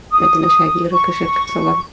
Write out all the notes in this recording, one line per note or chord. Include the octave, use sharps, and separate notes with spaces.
D#6
C#6